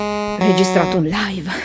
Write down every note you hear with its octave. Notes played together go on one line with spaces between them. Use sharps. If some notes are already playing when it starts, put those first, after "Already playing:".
Already playing: G#3
F#3